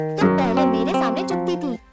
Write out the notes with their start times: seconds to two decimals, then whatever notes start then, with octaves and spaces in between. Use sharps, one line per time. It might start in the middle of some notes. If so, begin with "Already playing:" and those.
Already playing: D#3
0.21 F#2 F#3
0.57 C4
0.94 C4
1.31 F3